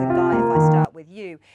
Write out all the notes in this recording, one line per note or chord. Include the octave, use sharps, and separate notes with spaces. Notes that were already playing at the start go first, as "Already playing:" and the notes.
Already playing: C3
F4
A#3
D#3